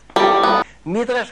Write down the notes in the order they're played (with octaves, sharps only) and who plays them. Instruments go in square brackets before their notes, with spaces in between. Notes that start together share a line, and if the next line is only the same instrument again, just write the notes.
[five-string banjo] G3 [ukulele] A4 D#5 G5
[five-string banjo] B3